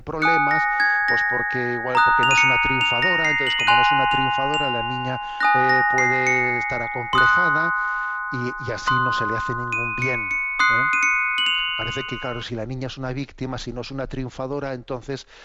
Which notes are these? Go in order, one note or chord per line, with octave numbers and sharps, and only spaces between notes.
G#5 D#6 F#6 C#7
A#6
G#6
A#6
A#5 D#6 F#6
F7
D#7
C#7
F7
A#6
C7
F#7
D#7
G#5 C6 F#6 F7
F7
F7
G#5 D#6 F#6 A#6
A#6
C7
C#7
C6 D#6 F#6
C6 D#6 F#6
D#7
C#7
C#7
C6 D#6 F#6 C7
D#7
C#7
F#7
F7